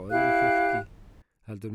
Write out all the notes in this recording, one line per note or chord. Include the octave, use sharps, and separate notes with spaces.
E4 G4 F5 F#6